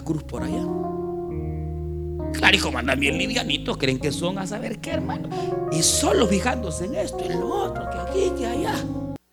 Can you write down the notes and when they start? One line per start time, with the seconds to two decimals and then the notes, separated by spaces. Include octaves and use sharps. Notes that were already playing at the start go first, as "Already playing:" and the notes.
Already playing: C#2 C3 D#3 C#4
0.37 F2 C#3 D#4
0.52 F4
0.68 F#4
0.83 F4
1.28 D#2 D#3
2.19 D#2 C#3 D#4
3.06 A#3
3.10 G#1 G#2 D#3 C4
4.01 F2 D#3 C#4
4.86 C#4
4.91 F2 C3 D#3 D#4
5.31 F#4
5.37 F4
5.52 C#5
5.68 D#5
5.83 D#2 D#3
5.94 D#5
6.05 C#5
6.16 C5
6.73 A#1 A#2
7.13 F#4
7.18 F4
7.34 A#4
7.41 C5
7.64 A#2 D#5
7.68 C2
7.75 F5
7.87 C#5
7.98 C5
8.09 C#4
8.25 F4
8.55 A#1 G#2 D#3 C#4
8.64 C4
8.73 C#4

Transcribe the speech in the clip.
cruz por allá. Claro, y como andan bien livianitos, creen que son a saber qué, hermano. Y solo fijándose en esto, en lo otro, que aquí, que allá.